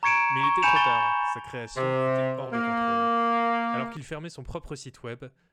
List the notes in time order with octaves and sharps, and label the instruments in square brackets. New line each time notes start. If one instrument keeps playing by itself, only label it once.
[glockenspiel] A#5 C#6 G#6 C#7 D7 E7
A#5 C#6
G#5 B5 G6 C#7 E7 F7
C#6 A6 G7
[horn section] C3
A#3